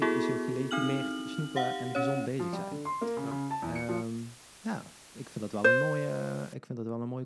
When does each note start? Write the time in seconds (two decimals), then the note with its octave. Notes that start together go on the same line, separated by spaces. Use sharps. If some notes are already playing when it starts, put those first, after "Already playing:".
0.02 B3 E4 F#4 G#4 A4
0.71 C4 D#4 F6 F#7
1.56 G4 F5 F#5
1.95 C#4 C#5
2.39 F3
2.53 G3
2.71 D3
2.85 C6
3.01 A#3
3.17 C#3
3.31 C#3
3.51 A5
3.62 E2
3.75 C#7
3.88 F3
5.64 C5